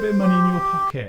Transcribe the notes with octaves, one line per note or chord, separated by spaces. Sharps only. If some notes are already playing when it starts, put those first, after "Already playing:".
Already playing: C5
G4
G4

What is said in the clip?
bit of money in your pocket.